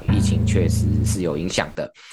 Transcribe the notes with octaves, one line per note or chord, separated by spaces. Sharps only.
E2 A2 G3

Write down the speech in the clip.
疫情确实是有影响的，